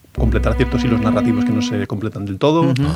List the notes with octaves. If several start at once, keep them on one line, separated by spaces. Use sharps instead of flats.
B1 B3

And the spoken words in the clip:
completar ciertos hilos narrativos que no se completan del todo,